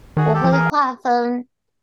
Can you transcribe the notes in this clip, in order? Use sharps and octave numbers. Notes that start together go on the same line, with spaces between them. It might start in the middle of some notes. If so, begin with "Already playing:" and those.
D#3 F#4 G#4
G4 A4
F3
E3 G#4 A#4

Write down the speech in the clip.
我会划分